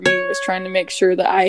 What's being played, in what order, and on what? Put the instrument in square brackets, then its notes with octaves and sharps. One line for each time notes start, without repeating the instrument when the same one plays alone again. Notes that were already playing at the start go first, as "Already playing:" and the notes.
[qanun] C#5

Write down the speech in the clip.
me was trying to make sure that I